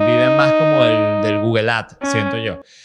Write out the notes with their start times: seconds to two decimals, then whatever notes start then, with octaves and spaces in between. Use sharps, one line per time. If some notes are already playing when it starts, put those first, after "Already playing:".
Already playing: D#4
2.02 C#4